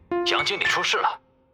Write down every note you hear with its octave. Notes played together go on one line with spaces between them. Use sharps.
F4
C#7
A6